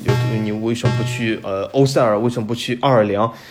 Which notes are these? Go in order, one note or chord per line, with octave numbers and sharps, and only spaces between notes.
B2
B2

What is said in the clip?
有你为什么不去呃欧塞尔？为什么不去奥尔良？